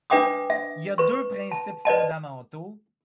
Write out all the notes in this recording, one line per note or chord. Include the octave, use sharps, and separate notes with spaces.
D4 B4 E5 G5 D6 D#6
E5
B4 C#6
A5
B4 D5 D#5 A5